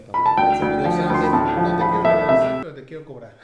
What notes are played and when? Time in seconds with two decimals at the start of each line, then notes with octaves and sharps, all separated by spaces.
0.14 B5
0.26 A5
0.37 D2 G5
0.62 D2
0.85 F3
1.10 D2 C6
1.24 B5
1.33 A2 A5
1.57 F3
1.81 F3 B5
2.05 A3 E5
2.29 C3 E5